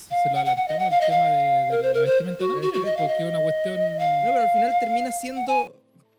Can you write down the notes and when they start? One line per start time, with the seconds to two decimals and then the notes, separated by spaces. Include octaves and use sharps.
0.11 F5
0.35 F#5
0.45 F#5
0.57 F#5
0.68 D#5
0.79 F#5
0.91 F5
1.01 D#5
1.11 F5
1.71 A#4
1.83 C5
1.94 A#4
2.06 C5
2.40 F#4
2.62 F#4
2.74 F#4
2.85 D#5
2.97 F5
3.08 D#5
3.99 F5
5.36 F#5
5.48 G#5